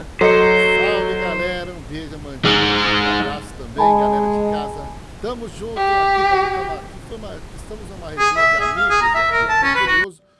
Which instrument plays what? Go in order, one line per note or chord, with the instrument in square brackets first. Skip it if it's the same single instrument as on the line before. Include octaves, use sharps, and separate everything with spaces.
[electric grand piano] F#3 [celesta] A4 D#5 C#7 [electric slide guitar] C5
[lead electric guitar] G#3 D#4
[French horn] G#3 [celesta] G#5 A5 B5
[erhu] G4
[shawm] G#4
E5
G#4
F5
G#4
A#5
E5
A#4
A5
C#4
B4
F#4